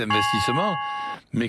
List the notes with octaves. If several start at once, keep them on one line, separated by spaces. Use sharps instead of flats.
G#5 C#6 G#6 C7 F7 F#7